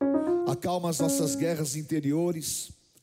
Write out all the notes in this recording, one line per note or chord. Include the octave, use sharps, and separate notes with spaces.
C#4
D#4
F4
C#4